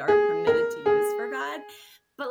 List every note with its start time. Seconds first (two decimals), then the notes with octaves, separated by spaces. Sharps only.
0.08 G#4
0.47 A#4
0.86 G#4